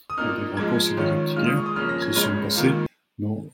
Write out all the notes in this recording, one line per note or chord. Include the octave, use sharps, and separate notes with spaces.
D#6
A#2 A#3 D#4 F6
G#2 F3 G#3 G#6
G#2 D#3 C#4 F4
A#2 G#3 F4 F6
D#6
C#6
D#6
C#3 F3 A#3 C#4 F6
A#6
G#6
C#2 C#3 G#3 F6
G#2 D#3 A#3 F4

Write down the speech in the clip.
des dracos et des reptiliens, qui sont passés,